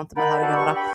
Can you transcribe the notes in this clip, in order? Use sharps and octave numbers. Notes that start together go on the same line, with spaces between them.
A#4 D#5 F#5 G5 A5 B5
B3 D4 F#4 G4 A4
G2 C#6
G5 B5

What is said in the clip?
inte med det här att göra.